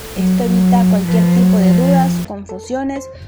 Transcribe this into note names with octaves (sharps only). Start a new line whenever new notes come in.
F#3
F#3
F3
F#3
F3